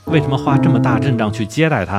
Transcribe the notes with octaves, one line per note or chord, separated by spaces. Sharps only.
D2
C3 E3
A2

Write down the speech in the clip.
为什么花这么大阵仗去接待他？